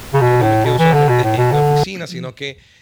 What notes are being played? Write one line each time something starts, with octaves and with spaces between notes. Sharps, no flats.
C#3
B2
A2
B2
E3
D3
B2
A2
B2
D3